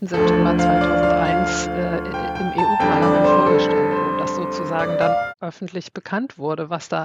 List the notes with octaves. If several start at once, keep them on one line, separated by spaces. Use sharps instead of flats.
D2 D3 F3 A4
F5
D5
F5
F5
F5
G5
G5
A5
F2 D3 G3 G5
D5
C5
A4
A4
C5
D5
F5